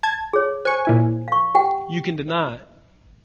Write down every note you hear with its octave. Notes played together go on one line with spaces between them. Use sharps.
A5 G#6
G#4 C#5
C5 G#5 C#6
A#2 E4 G#5
F5 C#6
G4 F#5 G5